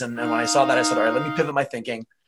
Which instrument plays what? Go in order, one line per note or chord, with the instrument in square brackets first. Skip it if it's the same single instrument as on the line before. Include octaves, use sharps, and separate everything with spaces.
[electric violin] D#4 F5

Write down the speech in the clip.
And, and when I saw that, I said, all right, let me pivot my thinking.